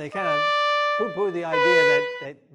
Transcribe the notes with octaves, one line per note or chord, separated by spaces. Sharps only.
D5
B4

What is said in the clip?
they kind of poo-poo the idea that, that